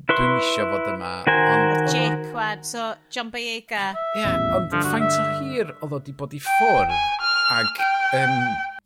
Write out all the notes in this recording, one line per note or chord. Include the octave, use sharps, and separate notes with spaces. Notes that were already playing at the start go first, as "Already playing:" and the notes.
E4 B4 C6 C#6
D#3 F#4 A#4 C5 G#5
E5
D#1 A1 E2
G2 D3 F3
F#4
E5
G5
G#5
F6
G5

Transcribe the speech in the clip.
dwi'n misio fod yma, ond... Oedd Jake, wan, so John Boyega. Ie, yeah, ond ffaint o hir oedd o di bod i ffwrdd, ac um,